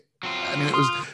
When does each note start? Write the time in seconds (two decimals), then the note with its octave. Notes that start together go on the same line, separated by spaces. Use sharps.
0.23 F#3 C4 F4
0.74 F4 C6 D#6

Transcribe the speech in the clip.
I mean it was